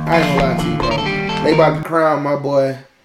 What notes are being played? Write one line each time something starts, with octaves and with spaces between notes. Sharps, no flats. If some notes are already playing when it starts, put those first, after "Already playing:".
Already playing: D#2
F3 F4
D#2
D3
D#2 C5
A#4
A4
G3 G4
D#2 A4
D#3 A#4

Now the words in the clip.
I ain't gonna lie to you, bro. They about to crown my boy